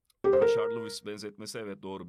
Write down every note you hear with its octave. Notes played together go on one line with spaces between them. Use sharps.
G4
C5
A#4